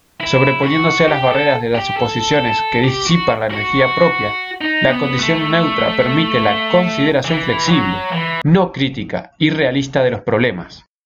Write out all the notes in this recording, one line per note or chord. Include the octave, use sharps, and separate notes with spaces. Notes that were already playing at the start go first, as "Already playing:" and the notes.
E4
F#4
G4
A4
G4
A4
G4
F#4
F#4
D#4
B3
A3
E3
F#3
E3